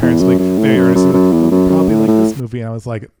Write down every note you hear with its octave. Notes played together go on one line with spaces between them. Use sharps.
E2
F#2
F#2
A2
F#2
F#2
F#2
E2
F#2
F#2
A2
A2